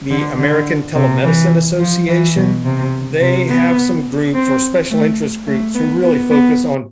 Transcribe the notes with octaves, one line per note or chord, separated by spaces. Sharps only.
D3
D3
C3
E3
F3
E3
B2
C3
C3
B3
C4
A3
A3
B3
B3
B3